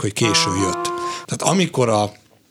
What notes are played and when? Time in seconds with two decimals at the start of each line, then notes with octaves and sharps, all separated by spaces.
0.22 E3
0.59 F4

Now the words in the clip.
hogy késő jött. Tehát amikor a